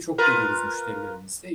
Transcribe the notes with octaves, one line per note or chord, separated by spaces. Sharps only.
F4 A#4 B4